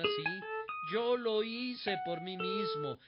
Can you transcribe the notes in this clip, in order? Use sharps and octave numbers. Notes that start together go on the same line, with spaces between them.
G#4
G#5
A4
D#6
F#5
A4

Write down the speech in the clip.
así yo lo hice por mí mismo,